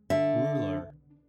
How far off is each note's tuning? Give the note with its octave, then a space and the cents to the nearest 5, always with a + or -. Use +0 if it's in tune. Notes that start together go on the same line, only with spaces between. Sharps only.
D3 +0 E5 +0